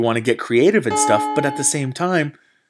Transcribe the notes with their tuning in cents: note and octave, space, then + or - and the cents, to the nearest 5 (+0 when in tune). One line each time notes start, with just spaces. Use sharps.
D4 +0 G#4 +40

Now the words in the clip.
want to get creative and stuff, but at the same time,